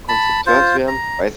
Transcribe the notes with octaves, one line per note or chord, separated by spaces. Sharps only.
A5 B5
F4 C5
A#5